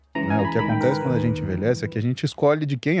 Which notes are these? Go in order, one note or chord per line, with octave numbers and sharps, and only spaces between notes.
C#2 C#3 E3 A#5
G#5
A#5
B5
G#2 D#3 B5
G5
A#4
B4
D#2 D#3
G2 E3